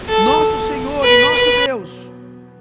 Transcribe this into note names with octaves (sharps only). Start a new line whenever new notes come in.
A4
B4
B4